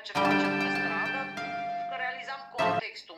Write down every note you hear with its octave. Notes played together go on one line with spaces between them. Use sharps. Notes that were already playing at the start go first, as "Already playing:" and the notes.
D3 G3 G5
A5
G5
A5
G5
A5
G5
F5
A2 F3 A3 E5